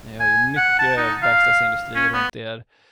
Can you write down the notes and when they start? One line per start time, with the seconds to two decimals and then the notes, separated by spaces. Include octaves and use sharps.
0.20 G#5
0.57 F#5
0.79 A5
0.97 D#4
1.23 F5
1.95 C#4
2.14 B3